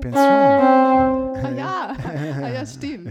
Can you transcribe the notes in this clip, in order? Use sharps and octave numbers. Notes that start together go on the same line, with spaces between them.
C#4
C4